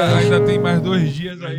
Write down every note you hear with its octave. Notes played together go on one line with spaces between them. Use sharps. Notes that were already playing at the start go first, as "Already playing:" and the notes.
A#2 C#3 G#3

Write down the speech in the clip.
ainda, ainda tem mais dois dias Mais aí.